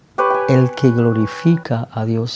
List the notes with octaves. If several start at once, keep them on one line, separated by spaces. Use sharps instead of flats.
G4 B4 C#5
G5 G#5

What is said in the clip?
el que glorifica a Dios.